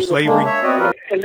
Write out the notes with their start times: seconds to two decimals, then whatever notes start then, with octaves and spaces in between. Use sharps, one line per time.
0.24 G#3 A#3 D4
0.45 C#5 E5
0.63 B3 C4 F#4 D5 D#5
0.78 F3 F4 A#4 B4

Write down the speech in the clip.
you know, slavery? And,